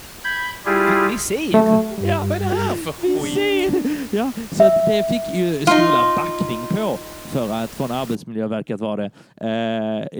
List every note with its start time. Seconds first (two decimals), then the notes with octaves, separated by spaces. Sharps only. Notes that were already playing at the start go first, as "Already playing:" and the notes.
0.24 B5 G6 G#6
0.66 G3 E4 F4 G4 G#4
1.52 F#3 A3
1.98 G2 G3
3.07 D4
4.60 E5
5.67 D#4 F4